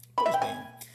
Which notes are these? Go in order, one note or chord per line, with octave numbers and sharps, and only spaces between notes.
B5
E5
G5
G#5